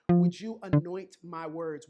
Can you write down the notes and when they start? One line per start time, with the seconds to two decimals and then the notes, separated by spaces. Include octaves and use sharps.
0.09 F3
0.73 D3